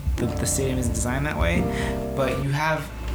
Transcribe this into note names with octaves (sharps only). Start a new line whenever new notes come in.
F2 D3 A3
C2 C3 G3 A#3
D6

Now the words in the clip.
the the stadium isn't designed that way, but you have.